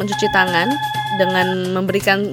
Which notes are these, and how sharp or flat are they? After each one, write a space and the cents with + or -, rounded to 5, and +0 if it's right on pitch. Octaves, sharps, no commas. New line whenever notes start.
G#5 +40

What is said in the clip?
mencuci tangan dengan memberikan